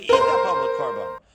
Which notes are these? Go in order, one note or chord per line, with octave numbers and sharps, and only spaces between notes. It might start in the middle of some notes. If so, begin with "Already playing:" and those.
A#4 C5